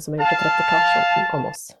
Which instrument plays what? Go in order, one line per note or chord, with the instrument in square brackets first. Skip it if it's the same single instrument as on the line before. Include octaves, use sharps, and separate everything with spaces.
[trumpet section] F5 A5